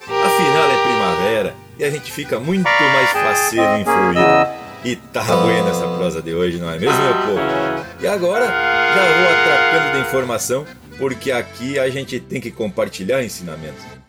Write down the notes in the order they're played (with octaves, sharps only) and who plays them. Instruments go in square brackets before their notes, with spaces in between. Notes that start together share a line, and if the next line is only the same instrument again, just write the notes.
[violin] G4 A#4
[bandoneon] D5 F5 A#5 B5 C#6 D6
G#4 G5 A5
C4 D#5
A#3 C#4 G#4
E2 C#3 D#5 E6
[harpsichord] F2 B3
[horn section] F#3 G3 D#5 E5 A5 C6
C#3 E3 F#3 C#4
[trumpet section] F4 G#4 A#4 F5 F#5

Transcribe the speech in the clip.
Afinal é primavera e a gente fica muito mais faceiro e influído. E tá buena essa prosa de hoje, não é mesmo, meu povo? E agora já vou atracando de informação, porque aqui a gente tem que compartilhar ensinamentos.